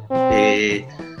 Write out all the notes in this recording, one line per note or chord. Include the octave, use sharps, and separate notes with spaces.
C4